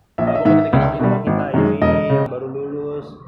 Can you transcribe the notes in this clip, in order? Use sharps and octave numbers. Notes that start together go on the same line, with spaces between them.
A#1 E5
D#5
E5
G#2 D#3 E5
C#2 E5
B2 G3
G#1
F#2 D#3 G#3
E1 D#5
C#3